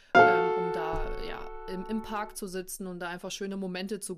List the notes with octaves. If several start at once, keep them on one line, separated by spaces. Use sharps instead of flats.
F#4 A4 F5